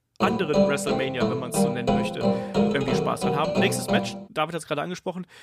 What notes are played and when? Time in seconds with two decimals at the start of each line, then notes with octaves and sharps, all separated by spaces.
0.21 A2 F#3 B3
0.54 D3 G3 B3 D5
0.87 E3 A3 C4
1.21 A2 E3 A3
1.54 D#3 G3 A#3
1.88 C#3 F3 G#3 C4 B4
2.21 A#2 G3 C4
2.55 D3 F3 G#3 A#4
2.71 A4
2.81 G#4
2.88 C3 D#3 F#3 A4
3.22 D#3 F#3 B3
3.45 D4
3.55 B2 F#3 A3 C4 D#4
3.89 A#2 G3 A#3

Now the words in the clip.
anderen WrestleMania, wenn man es so nennen möchte, irgendwie Spaß dran haben. Nächstes Match, David hat es gerade angesprochen,